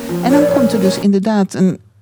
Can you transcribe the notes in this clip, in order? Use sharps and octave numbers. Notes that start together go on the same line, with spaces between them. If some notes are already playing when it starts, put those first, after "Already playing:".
Already playing: A#3 C#4
F3
A#2 C#5
D5
C#4 C#5
A#3
C#5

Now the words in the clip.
En dan komt er dus inderdaad een